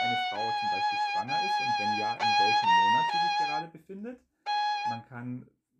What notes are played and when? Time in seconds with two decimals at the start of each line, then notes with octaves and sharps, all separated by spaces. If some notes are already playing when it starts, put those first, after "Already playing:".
Already playing: F#5
0.38 G#5
1.29 G#5
2.20 G#5
2.66 A#5
3.11 G#5
4.47 G#5